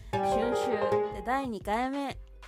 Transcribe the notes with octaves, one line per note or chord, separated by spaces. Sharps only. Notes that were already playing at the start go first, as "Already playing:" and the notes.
G3 G#5
G5
C5
A#4
G#4
G4
G#4
C5
G#3 G#4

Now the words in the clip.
春秋。で第2回目。